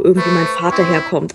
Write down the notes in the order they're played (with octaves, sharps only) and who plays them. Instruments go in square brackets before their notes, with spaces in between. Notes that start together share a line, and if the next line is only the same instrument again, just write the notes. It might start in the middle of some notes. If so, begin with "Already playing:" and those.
[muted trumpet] A3 [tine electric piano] B4 C5 [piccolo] C#6
[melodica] C4 [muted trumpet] E4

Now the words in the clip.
irgendwie mein Vater herkommt.